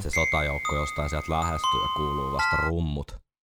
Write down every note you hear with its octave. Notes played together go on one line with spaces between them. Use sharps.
C7 C#7
D#6
D#6
C6
A5 F6 B6